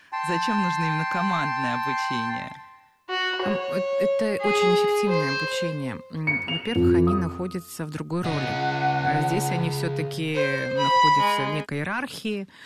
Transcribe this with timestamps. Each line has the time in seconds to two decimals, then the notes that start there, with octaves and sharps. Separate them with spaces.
0.13 G5 A5 C6
3.10 F#4
3.43 C#5
4.42 G#4
5.09 C5
6.27 C#7
6.48 F7
6.75 F2
7.07 D#6
8.24 C#3 D#5 F#5
10.34 C5
10.77 B5
11.20 G#3